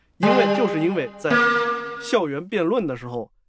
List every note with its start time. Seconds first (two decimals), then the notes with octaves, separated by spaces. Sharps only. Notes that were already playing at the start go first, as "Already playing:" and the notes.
0.23 G3
1.30 A#3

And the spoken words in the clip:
因为就是因为在校园辩论的时候，